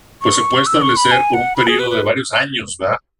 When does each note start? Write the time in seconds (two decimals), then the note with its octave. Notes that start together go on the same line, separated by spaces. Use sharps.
0.21 C#6
0.66 E6
0.81 C#6
0.97 B5
1.11 G#5
1.34 F#5
1.56 B5
1.68 G#4
1.79 B4
1.90 B4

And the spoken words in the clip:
pues se puede establecer por un periodo de varios años, ¿verdad?